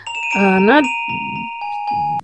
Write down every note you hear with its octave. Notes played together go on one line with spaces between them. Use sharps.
A#5 F7
E7
D#7
A#5 D7 E7
A#5
A#5 D#7 F7
A#5
A#5
G#5
G#5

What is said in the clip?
äh, ne,